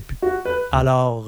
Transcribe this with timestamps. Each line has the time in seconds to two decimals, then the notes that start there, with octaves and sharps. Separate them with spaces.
0.22 F#4
0.45 B4